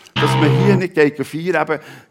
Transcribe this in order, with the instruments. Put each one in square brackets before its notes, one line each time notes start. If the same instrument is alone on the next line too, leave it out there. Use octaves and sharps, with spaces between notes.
[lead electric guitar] C2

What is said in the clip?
Dass man hier nicht geht feiern, eben,